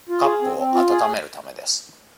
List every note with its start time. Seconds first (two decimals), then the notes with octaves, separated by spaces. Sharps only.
0.09 F4
0.25 G#4
0.42 C4
0.58 C4
0.74 F4
0.91 G#4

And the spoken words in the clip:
カップを温めるためです。